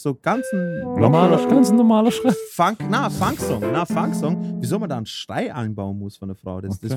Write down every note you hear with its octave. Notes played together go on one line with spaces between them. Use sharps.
C5
B3
G#4
A4
D3 G3
F2 F3 G3 D4 G4 B4
E4 F4 A4 C5
F3 G#3 A3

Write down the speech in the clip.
so ganz ein Normaler, ganz ein normaler Schrei. Funk, na, Funk-Song, na, Funk-Song. Wieso man da einen Schrei einbauen muss von der Frau, das, das Okay.